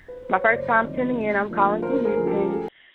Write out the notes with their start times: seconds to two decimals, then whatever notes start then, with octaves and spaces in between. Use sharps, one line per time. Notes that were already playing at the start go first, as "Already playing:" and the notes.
0.08 B4
0.22 C5
0.36 C#5
0.50 F#1 C5 D5
0.83 F2 C3 D#3 G3
1.16 A2
1.50 F3 A#3 D4
1.82 D2 A#4 C5
2.05 G#4 A#4
2.16 C#3 F3 A3
2.27 G4 A4
2.49 G#4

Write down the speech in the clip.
my first time tuning in. I'm calling from Houston,